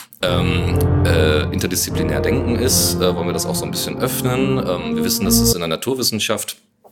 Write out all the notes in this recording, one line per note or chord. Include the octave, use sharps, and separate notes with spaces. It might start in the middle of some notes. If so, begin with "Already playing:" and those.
G1 F2 C3 D#3
D3
G1 F2 C3 D#3
F3
D2 C3
G3
A#3
A#1 A#2 A#3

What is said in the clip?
ähm, äh, interdisziplinär denken ist, äh, wollen wir das auch so ein bisschen öffnen. Ähm, wir wissen, dass es in der Naturwissenschaft